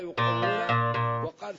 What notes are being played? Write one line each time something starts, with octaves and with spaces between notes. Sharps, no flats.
A#2 D4
F3
A#2
A#2